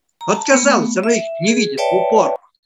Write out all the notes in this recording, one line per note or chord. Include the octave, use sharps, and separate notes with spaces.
A#5
A5
A3 B3
E5
G#4
B4 C#5 D5 E5 G5 A5